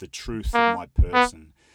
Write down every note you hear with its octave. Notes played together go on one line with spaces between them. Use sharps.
A#3
B3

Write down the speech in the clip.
the truth of my person.